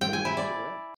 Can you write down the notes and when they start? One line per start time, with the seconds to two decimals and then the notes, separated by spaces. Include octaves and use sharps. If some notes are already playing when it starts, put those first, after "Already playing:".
0.01 G5
0.13 G#5
0.25 E4
0.37 D5